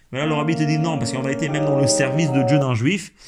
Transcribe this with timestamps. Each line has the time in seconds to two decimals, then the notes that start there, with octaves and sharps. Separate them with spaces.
0.22 D3 A#3 C#4 E5 F5
1.48 G1 C#3 F3 D#4 G4
2.27 F#3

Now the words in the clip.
Mais là, le rabbi te dit non, parce qu'en été même dans le service de Dieu d'un juif,